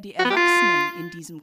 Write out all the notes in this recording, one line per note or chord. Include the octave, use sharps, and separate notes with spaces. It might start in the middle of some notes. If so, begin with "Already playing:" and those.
F#4
B3
G4
F4